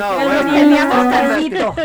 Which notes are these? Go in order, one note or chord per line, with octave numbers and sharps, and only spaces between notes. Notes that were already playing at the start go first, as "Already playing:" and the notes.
C#4
D4
C#4
B3
B3
C#4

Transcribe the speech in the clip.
No, bueno, día peleamos tantito.